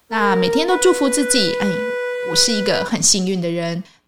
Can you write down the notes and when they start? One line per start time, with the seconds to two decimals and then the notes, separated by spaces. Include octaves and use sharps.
0.11 A#4
0.69 B4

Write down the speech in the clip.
那每天都祝福自己，哎，我是一个很幸运的人。